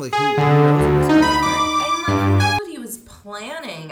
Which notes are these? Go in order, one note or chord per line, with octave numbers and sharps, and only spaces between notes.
G#4
D3
D2
D#4
B5
D6
G2
G#5